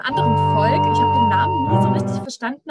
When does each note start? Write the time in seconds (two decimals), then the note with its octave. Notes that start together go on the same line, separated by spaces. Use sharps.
0.11 G2 D3 A#5
1.64 G#2 B2 G3